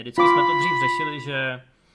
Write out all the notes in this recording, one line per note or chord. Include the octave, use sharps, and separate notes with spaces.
F4 B5 D6